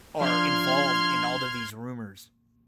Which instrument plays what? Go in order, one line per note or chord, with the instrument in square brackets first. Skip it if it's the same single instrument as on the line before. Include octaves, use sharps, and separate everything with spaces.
[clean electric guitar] F3 D4 F4 [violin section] C6 F6 G#6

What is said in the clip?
are involved in all of these rumors.